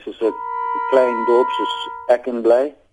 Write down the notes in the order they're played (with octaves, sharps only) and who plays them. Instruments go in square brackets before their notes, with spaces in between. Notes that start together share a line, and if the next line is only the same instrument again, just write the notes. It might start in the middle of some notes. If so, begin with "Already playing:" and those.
[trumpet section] A#4 B5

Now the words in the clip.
soos 'n klein dorp soos Eckenbly